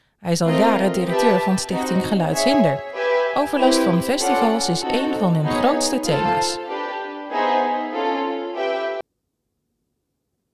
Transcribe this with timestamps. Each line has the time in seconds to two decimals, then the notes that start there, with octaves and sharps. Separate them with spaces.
0.44 A3 C4 F4 A#4 D#5
1.07 G4 B4 E5 A5
1.69 C4 D#4 F#4
2.32 G#4 C#5 E5
2.94 G4 B4 E5 G#5
3.57 C4 E4 G4 B4
4.19 C#4 F4 A4 D5 F#5
4.81 C4 D#4 F#4 A4
5.43 B3 D#4 G#4 C#5
6.05 F4 A4 C5 F5 A5
6.68 D4 G4 B4
7.31 B3 D#4 G#4 C5 E5
7.92 C#4 F4 A4
8.54 G4 B4 E5 G5